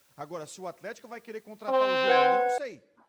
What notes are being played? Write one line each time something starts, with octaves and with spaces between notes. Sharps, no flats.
C4
B4 F#5 G#6